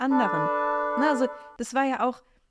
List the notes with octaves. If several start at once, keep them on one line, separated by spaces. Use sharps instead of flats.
D4 A4 B4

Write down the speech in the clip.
anderen. Na, also das war ja auch